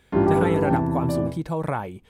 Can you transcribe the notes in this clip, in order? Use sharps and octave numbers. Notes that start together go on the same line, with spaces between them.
A1 G2 E3 G3 F4
G4
B4
A4
B4
G5
E2 C3 E3 A5
A5
D5